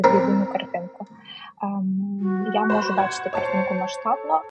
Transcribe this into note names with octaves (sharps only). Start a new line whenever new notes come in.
C4 A#4
F#4
C5 B5
F#5 G#6
C5 C#5 A5 C#7
A4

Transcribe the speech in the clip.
в єдину картинку. Ем, я можу бачити картинку масштабно,